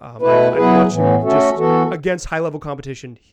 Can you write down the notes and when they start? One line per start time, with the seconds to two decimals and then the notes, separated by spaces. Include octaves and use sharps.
0.21 B2 A3 E4 B4
0.55 F#3 B3 E4 G#4 B4
0.89 A2 E3 B3
1.23 A3 C#4 F#4 A4
1.57 E3 B3 F#4 A4